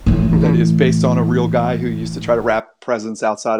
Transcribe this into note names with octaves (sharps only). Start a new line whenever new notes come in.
A2 E3